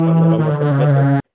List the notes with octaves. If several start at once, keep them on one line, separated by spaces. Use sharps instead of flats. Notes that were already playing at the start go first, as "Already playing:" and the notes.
Already playing: E3
D#3
D3
D3
C#3
D3
C#3